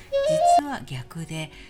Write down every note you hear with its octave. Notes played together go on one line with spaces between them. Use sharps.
C#5
D#5
F5